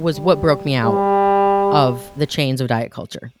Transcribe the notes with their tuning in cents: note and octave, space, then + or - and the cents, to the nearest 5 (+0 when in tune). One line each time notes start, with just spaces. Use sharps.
G3 +5
G3 +20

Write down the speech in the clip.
was what broke me out of the chains of diet culture.